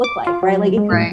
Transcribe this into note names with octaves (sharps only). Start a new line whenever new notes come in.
D6
F4
F#3
G#3
A2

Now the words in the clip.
look like right? Like it could right.